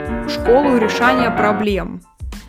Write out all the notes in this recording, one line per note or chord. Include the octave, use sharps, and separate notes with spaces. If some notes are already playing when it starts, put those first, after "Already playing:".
Already playing: D3 F#4
A#2
D4
F2 F#4
F2 B4
F#2 A#4
A#4
F#2
D#5
A#1 F5
G#2 F#5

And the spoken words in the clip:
школу решения проблем.